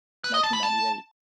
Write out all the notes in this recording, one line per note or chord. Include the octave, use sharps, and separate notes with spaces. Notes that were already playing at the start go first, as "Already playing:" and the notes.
B4
D#5
A5
B5
A5